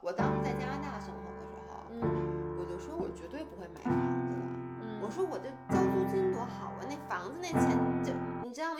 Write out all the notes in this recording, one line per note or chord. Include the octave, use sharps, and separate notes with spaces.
D2 D3 G3
D2 D3 F3
C3 F3 B3
F2 C3 G3
F1 F2 C3 F3 B3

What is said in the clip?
我当时在加拿大生活的时候，嗯我就说我绝对不会买房子了。嗯我说我就交租金多好啊，那房子那钱就你知道吗？